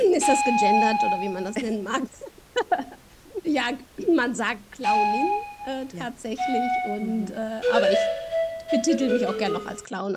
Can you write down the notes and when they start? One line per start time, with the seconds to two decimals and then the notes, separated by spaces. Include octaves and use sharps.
0.22 G#5
4.84 G#5
6.38 F#5
7.63 B4
7.73 C#5
7.82 D5
7.92 E5
8.30 E5
8.69 E5
8.88 C#5
9.01 A4
9.07 B4
9.27 A4
9.46 G#4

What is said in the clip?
ist das gegendert oder wie man das nennen mag. ja, man sagt Clownin äh, tatsächlich. Ja. Und mhm. äh, aber ich betitel mich auch gern noch als Clown.